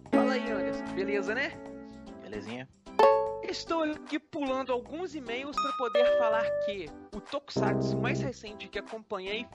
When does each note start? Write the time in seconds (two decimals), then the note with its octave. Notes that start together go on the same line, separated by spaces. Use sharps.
0.13 A3 C#4
2.99 A4 C#5
5.57 D#6
5.95 D5
7.56 C2 C3 G#3